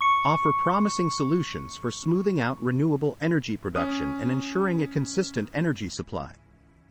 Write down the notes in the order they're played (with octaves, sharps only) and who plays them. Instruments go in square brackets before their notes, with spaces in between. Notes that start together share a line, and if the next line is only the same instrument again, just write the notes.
[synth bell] C#6 C#7
[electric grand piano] C#4 D#6